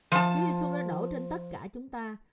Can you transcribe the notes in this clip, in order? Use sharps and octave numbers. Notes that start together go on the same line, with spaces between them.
F3 A5